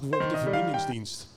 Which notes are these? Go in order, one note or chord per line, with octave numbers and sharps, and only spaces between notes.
C5
D#3
D#5
G3
F5
G5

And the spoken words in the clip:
bijvoorbeeld de verbindingsdienst.